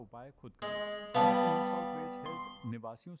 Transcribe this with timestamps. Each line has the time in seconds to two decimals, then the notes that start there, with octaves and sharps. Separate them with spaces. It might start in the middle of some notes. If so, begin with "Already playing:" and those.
0.62 G#3
1.15 G3 B3 F5 A5
2.26 C6